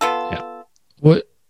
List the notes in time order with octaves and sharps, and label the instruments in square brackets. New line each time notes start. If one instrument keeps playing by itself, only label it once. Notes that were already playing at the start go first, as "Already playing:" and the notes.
[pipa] B3 F4 A4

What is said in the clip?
Yeah. What